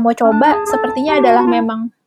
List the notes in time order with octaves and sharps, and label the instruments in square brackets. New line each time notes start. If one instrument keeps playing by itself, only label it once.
[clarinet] C#4
[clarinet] D4 [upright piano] A5
[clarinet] G#4 [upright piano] A5
[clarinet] G#4
[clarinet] A4 [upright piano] A5
[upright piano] A5
[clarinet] G4 [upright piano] A5
[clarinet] F#4 [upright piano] A5
[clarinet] F#4
F4
E4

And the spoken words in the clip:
mau coba sepertinya adalah memang